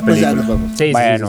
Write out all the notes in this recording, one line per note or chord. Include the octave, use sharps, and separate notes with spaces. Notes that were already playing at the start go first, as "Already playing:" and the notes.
A3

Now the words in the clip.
ya película. nos vamos. Sí, sí, Bueno.